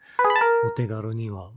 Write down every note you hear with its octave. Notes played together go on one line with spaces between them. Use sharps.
B4
G#4
B5
A5
A#4